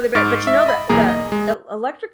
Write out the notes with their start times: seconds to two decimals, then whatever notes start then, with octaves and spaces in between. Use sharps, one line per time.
0.15 G#2 C#6 F6 A6 D7
0.47 E5
0.66 D#5 B5
0.89 B1 E2 A#3 G#4 A#5
1.08 D#5
1.32 G#3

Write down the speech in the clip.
they're bad. But you know that the electric